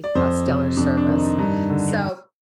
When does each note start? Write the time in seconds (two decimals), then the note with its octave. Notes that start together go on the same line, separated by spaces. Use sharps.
0.04 D5
0.15 F2 C5
0.46 C3
0.77 F2 D4
0.97 D4
1.08 D#3
1.18 D#4
1.38 G2 D#4
1.70 D3